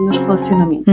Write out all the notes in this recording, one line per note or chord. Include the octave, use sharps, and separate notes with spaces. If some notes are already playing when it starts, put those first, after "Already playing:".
Already playing: C6
C#3 F#3 C4
G#5
A#5